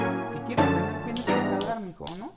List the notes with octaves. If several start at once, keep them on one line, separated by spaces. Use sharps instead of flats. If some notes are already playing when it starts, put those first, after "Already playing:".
Already playing: A2 F#3 A#3 C#4 G#5
F#2 D3 F3 A3 C#4 A5
G#2 E3 G3 B3 D4 A#5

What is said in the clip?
si quieres tener, tienes que jalar, mijo, ¿no?